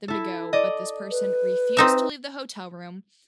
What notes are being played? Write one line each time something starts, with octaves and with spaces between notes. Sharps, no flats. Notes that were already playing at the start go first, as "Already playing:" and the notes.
E4 A4
D5 D#5
B4
C4 D#4 E5